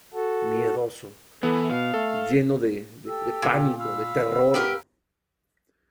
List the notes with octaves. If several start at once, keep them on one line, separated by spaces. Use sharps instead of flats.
F#4 A4
E3 B3 A4
B2 F5
A3 A4
G4 A4 E6
A#2
F5 B5 E6
B3 G4 A#4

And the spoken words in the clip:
miedoso, lleno de, pánico, de terror,